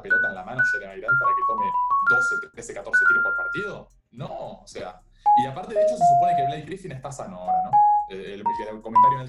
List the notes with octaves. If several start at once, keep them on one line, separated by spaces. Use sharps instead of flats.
F#6
F#6
F6
C#6
C#6
B5
B5
C#6
F6
F#6
F6
G#5
D#5
F5
F#5
G#5
A#5
B5